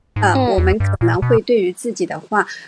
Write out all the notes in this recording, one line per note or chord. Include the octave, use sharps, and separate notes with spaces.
G#2
E2
G2
A#2
B2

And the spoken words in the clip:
呃，我们可能会对于自己的话，